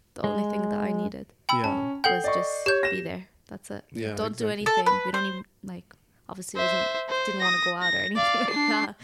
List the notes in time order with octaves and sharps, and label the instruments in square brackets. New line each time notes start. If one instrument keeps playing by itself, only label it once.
[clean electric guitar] G#3
[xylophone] G5 B5 E6
[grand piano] C#4 [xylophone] A5
[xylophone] A4 F#5 G5 [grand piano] G6 C7
[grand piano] D5 D#5 C#6
[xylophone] G4 G6 [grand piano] C#5
[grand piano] A#6 E7
[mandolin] A4
B4
C5
[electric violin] C5 E5
C5
D#6 A#6
A#6
D5 F5
D4 C7